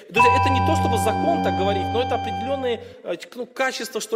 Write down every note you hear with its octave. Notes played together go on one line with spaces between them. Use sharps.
F#2 G5 B5 E7